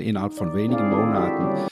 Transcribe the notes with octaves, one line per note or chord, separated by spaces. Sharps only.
D#4
D5
C4 D4 E4 G#4 D5 F5
D#3 G#3 C4 F4 A4 D5
E4 F#4 G4 A4 E5
D3 G3 A#3 C#4 D5